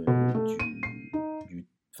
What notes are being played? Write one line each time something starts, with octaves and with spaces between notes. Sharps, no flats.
B2
A3
D#7
C7
D#4